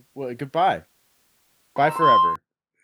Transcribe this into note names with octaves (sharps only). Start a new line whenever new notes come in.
B5
A#5
E6
C6
E6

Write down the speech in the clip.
goodbye. Bye forever.